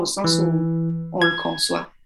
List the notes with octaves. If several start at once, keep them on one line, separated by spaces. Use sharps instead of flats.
E3
G#6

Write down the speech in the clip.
au sens où on, le conçoit.